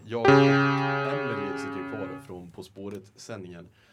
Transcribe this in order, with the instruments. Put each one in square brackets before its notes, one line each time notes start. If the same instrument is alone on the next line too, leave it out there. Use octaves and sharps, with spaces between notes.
[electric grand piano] C#3 G4